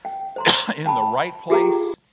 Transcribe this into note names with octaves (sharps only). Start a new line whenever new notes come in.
G5
C5 A#5 C6
G5 A5 B5
F4 G4 G#4 F#5 G5 A#5